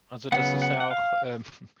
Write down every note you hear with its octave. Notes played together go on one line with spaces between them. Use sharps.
C#3 F#3 B3 F#5
F#5
F#5
F5